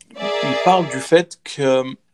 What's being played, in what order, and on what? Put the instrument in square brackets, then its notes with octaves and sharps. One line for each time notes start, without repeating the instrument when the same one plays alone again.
[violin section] G#4 A#4 D5 E5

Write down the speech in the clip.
il parle du fait que,